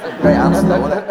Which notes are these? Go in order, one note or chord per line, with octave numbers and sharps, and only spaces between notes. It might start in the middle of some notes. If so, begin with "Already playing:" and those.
C#2 C#3 F3
F3
F#3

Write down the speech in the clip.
Great answer, though, wasn't it?